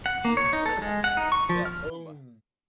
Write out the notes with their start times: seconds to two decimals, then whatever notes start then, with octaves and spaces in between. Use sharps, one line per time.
0.06 F#5
0.25 A#3
0.37 C#5
0.53 D#4
0.66 A4
0.82 G#3
1.04 F#5
1.17 D#4
1.32 C#6
1.49 F3
1.65 F6